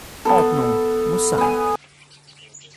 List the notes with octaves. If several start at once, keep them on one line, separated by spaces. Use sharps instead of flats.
B3 A4
B3 G#5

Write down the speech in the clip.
Ordnung muss sein.